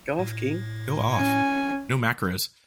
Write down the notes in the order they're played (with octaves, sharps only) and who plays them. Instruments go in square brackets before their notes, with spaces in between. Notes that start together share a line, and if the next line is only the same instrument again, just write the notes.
[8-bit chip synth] A2
[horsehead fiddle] C#4 G#5